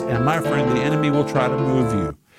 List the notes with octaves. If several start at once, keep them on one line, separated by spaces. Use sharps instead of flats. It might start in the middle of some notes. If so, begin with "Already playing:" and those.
Already playing: F3 A3 C4 A#4
E4
D3 A3 C4 D4
D4
C4
E4
D4
D3 A3 C4 D4
F4
E4